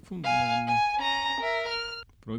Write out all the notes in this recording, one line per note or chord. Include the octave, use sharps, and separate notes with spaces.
F5 G#5
G#5
C#4 A#5
A#4 E5
F6